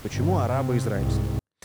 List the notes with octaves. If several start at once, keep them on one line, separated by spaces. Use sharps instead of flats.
G1
C3
C2 G#2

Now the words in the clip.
Почему арабо-израильский?